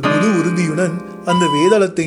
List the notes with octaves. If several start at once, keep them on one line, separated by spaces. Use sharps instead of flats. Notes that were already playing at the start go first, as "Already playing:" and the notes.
F3 G#3 D4
B5